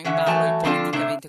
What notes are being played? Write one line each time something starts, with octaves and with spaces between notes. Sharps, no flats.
D3 E3 C#4 E5 F#5
E3 F#3 A3 G#5 A5
D3 F3 C4 D4 F4 A4
A2 C3 D4 E4